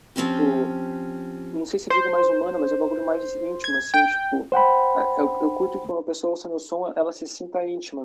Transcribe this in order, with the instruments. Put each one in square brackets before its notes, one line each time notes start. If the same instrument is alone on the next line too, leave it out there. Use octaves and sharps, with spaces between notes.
[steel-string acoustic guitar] F3 C4 C#4 G4
[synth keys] C5
G#6
G5
[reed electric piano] C5 F#5 G5 B5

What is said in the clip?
Tipo, não sei se eu digo mais humana, mas é um bagulho mais íntimo, assim, tipo, é, eu, eu curto que quando uma pessoa ouça meu som, ela se sinta íntima